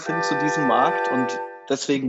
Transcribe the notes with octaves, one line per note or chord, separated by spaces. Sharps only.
F4 G4 B4 D5 G5 A5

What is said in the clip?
finden zu diesem Markt und deswegen